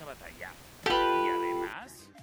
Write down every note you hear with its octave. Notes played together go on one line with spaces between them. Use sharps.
F4 G4 A4 B4